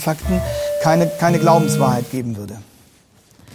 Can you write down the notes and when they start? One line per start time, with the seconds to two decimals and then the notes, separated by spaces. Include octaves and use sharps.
0.22 C#2 A#2 E5
0.45 D5
1.27 D3 G#3 A#4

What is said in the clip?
Fakten keine, keine Glaubenswahrheit geben würde.